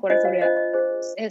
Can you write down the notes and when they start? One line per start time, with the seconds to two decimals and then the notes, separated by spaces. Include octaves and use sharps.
0.09 D4 F4 C5 D#5
0.25 F5
0.42 D4 F4 C5 D#5
0.57 D#5
0.74 D4 G#4 C5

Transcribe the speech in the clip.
correr sobre el